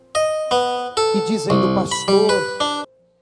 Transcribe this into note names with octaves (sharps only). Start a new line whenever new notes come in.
D#5
B3
A4
C2
B5
G3
B4
D4